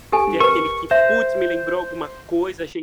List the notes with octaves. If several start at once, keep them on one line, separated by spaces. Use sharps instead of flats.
G4 A4 G#5
A#4 B4 C#6
C5 E5